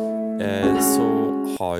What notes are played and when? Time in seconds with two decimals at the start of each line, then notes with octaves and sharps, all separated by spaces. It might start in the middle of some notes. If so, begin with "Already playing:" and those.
Already playing: A3 E4 A4
0.63 G#3 C#4 F#4